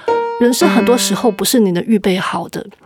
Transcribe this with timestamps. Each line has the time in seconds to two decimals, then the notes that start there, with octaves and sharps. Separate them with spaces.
0.08 A#4
0.61 G3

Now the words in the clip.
人生很多时候不是你能预备好的，